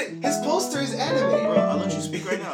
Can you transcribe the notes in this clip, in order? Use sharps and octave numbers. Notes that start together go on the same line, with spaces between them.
E3
G#3 E5 F#5
B3
B3
C#3
A3
C#3 C5
A3 C#5
D5
A3 D#5
F#3 D5 E5
G2
D#3